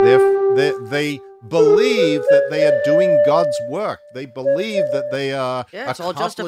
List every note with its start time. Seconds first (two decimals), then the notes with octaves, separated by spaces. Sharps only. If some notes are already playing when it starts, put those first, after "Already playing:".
Already playing: G4
1.58 A4
1.66 G#4
1.97 B4
2.27 C#5
2.59 D5
4.45 C#5
4.75 D5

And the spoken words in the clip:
They're, they they believe that they are doing God's work. They believe that they are Yeah, it's all justified.